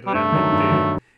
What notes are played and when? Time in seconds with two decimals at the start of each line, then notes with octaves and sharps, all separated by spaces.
0.07 G3
0.13 G2 A3
0.32 D#3 F#3
0.52 G2
0.71 D#3 F#3